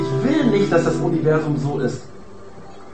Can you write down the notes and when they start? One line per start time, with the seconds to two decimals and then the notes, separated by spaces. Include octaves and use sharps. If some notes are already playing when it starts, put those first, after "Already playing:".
Already playing: E4 G4
0.12 G4
0.41 D3
0.71 B3
0.99 D3
1.29 D3
1.57 D3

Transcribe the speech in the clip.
Ich will nicht, dass das Universum so ist.